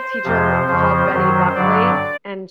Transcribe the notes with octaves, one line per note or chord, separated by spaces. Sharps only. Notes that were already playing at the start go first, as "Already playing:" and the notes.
Already playing: C5
F2 C3 F3
F2 C#3 F3 C5
F#2 D#3 F#3
G2 D3 F#3 D5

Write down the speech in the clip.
teacher called Betty Buckley, and